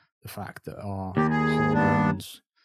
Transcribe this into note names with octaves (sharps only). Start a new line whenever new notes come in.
D#2 G4
G#4
G2 B3 D4